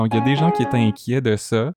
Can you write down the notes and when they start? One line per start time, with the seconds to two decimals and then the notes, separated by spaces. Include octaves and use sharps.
0.11 C#4 G#5
0.37 G#4 G#5
0.64 C#4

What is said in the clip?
Donc il y a des gens qui étaient inquiets de ça.